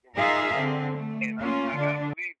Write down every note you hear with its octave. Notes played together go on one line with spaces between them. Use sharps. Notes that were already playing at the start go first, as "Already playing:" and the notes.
D#4 F4 G#4 A#4 E5 F5
D3 C4
A3
A#3 C#4 F4
D3 D4